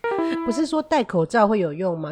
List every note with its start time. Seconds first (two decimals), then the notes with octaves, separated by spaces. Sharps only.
0.04 A#4
0.11 G4
0.18 E4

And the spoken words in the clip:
不是说戴口罩会有用吗？